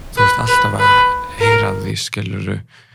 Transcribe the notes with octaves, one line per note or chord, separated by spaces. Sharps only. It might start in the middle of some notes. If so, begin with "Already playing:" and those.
B4
B4
B4
A#4